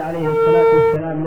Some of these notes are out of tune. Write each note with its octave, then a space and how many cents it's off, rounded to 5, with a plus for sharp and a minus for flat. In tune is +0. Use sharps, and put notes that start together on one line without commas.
A#4 -40